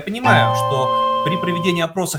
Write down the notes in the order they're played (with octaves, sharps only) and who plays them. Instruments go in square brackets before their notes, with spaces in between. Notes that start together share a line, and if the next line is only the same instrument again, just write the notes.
[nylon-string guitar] A#2 [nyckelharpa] C5 [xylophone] G5 A5 A6 [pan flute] C6